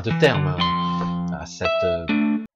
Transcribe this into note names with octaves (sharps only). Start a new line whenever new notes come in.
E3
D3
F2 C6
E5
A3 D4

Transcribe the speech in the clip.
de terme hein, à cette euh,